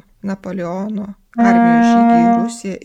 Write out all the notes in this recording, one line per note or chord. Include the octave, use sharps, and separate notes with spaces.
A#3